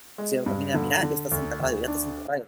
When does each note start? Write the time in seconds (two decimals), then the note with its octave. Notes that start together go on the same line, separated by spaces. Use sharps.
0.18 G#3
0.46 G2
0.74 D3
1.03 D3
1.31 D2
1.60 D2
1.88 D4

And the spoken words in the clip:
decía Flaminia, mira, ya estás en tal radio, ya estás en tal radio.